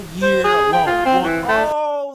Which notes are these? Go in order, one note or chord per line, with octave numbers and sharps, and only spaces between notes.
C5
G#4
G5
F4
C4
E3
A3